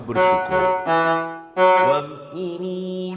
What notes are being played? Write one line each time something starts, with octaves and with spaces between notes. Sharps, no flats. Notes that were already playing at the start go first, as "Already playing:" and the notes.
F#3
F#3
E3
F#3